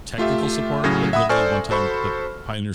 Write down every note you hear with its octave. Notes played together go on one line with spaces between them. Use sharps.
A3 F4 G4 E5
A2 C#3 F#3 C#4 G#6 A#6
E5 F#5 B5 D#6
A4 C5 D5 G#5 C#6 F6
F#4 A4 C5 B5 C#6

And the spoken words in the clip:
technical support, but literally one time the Pioneer